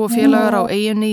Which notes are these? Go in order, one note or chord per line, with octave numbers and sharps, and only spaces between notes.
A#3
C#4
A#3
A#3